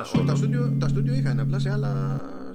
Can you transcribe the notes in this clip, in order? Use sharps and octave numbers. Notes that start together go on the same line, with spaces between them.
C#3 F3 A3 C4